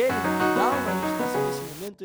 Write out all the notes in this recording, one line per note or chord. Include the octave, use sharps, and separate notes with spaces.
F#2 F#4
F#3 D#4
D#4 F#4
B3 F#4
F#2
F#3
D#4
B3
C#3 G#4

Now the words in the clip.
ele dá uma ilustração nesse momento,